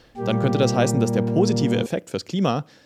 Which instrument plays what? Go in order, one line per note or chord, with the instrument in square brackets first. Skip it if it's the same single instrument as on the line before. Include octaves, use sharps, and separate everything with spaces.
[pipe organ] A#2 G3 A#3 G4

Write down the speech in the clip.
dann könnte das heißen, dass der positive Effekt fürs Klima